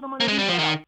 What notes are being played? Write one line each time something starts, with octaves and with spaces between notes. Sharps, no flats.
A#3
G#3
G3
F3
D#3